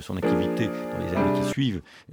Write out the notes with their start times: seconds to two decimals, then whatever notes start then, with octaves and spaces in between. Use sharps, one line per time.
0.22 F3 A#3 D4 G#4
1.15 C3 G3 D4 G#4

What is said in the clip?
son activité dans les années qui suivent,